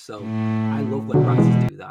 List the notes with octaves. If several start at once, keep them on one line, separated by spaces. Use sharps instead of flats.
A2
B2 D3 F#3
E3 G#3